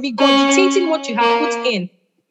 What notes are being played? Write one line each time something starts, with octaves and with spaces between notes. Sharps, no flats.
C#4
A#3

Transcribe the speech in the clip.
regurgitating what you have put in